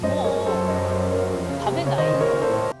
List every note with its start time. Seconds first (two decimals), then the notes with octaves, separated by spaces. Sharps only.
0.03 F#2 C5 D#5
0.25 A#4 C#5
0.46 A4 C5
0.68 C5 D#5
0.90 C5 D#5
1.11 A#4 C#5
1.34 F2
1.50 C#3
1.66 C3
1.83 C#3 C#5
1.98 D#3 C5 D#5
2.14 C#3
2.21 A#4 C#5
2.31 A#2
2.41 A4 C5
2.48 A2